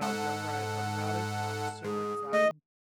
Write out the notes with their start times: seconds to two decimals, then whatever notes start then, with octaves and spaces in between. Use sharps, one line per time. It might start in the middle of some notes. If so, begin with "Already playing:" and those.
0.01 G#2 A4 F#5
1.84 G#2 G#4
2.33 A3 D#5